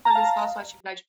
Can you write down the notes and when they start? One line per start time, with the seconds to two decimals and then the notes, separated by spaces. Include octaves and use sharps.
0.05 A#5
0.10 A5
0.15 F5